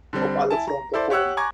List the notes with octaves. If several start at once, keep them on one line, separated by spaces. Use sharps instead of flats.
D3 G3 C4
E4 G#5 A5
A#5
E4 A4 C5 D5
G4 C#5 F#5 E6 F#6
G#5 A#5 C#6 D6 G#6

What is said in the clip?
op alle fronten gewoon